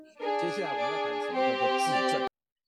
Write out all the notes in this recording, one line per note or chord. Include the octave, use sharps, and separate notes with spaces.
D4 G#4 A#4
D5
C4 G4 C5
C5
D5